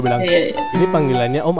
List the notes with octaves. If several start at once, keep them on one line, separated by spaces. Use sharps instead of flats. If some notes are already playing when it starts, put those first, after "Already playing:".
F#5
A6
A5
F#3
F#5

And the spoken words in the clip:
bilang, Iya, iya. ini panggilannya om